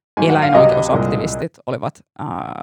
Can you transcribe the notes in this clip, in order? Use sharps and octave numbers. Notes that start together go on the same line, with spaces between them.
G#2 F#3 G#5
F#5
F5
C#2 C3 F#3 D#5
C2 A#2 G#3